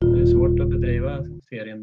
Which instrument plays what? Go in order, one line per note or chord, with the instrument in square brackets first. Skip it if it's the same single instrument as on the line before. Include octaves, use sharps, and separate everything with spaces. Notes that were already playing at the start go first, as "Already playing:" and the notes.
[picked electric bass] D#1 [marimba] F4